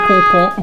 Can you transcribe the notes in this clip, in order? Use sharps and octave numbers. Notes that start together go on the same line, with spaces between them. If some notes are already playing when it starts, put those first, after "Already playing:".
Already playing: G#4